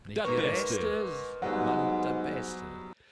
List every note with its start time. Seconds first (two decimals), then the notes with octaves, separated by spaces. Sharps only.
0.25 G#2 A#4 B4 C#6
1.42 G#2 F#3 G3 B3 F#5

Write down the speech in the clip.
Nicht Dat die Beste. Reste, Mann, das Beste.